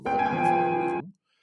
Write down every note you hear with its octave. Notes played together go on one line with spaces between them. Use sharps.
C#2 G5
G#5
G5
F3
G5
G#5